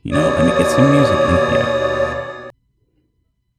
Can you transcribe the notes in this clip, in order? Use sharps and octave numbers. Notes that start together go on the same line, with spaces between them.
D#2 B2 C#5 D5 D#6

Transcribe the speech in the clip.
You know, let me get some music in here.